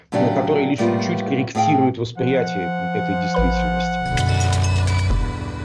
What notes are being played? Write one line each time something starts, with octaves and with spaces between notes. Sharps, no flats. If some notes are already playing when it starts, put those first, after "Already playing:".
A2 C#3 F#3 D4 G4
A2 G3 A#3 B3 F4
A2 G#4 F5 G5
F3 F#5
A1 B4 B5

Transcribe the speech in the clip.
которое лишь чуть-чуть корректирует восприятие этой действительности.